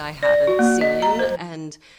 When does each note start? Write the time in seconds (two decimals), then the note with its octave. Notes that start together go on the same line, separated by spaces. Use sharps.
0.23 D5
0.47 F#4
0.59 A#3
0.81 D#5
1.02 A#5
1.19 C5